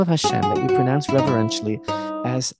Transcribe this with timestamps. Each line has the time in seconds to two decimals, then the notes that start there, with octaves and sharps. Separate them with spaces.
0.24 G#4
0.30 F#4
0.42 G#4
0.55 F#4
0.69 F#4
1.09 E4
1.18 D#4
1.27 E4
1.88 D#4